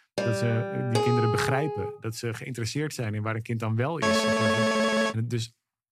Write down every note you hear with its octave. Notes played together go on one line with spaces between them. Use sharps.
G3
G#4
A3 C#5 G#6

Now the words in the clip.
dat ze eh, die kinderen begrijpen. Dat ze geïnteresseerd zijn in waar een kind dan wel is. In plaats van, en dus